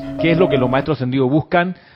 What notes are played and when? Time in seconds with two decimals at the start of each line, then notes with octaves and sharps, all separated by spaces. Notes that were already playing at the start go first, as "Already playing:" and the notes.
Already playing: C#3 E5
0.19 D#5
0.33 C#3
0.40 D#5
0.47 E5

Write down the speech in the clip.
qué es lo que los maestros ascendidos buscan